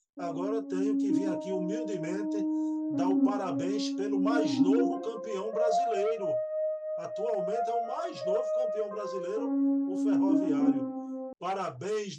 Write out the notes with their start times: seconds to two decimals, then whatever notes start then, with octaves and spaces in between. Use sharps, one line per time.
0.17 C#4
1.10 D#4
2.93 C#4
3.16 C4
3.39 C#4
4.31 D#4
4.47 C#4
4.54 C4
4.61 C#4
4.77 F4
4.93 C5
5.23 C5
5.38 C#5
5.53 D#5
5.69 F5
5.80 F5
5.92 D#5
6.03 D#5
6.15 D#5
7.52 F5
7.68 F5
7.84 D#5
7.99 C#5
8.21 D#5
8.91 C5
9.36 C#4
10.28 D#4
10.43 C#4
10.59 C4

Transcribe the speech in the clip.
agora tenho que vir aqui humildemente dar o parabéns pelo mais novo campeão brasileiro. Atualmente é o mais novo campeão brasileiro, o Ferroviário. Parabéns,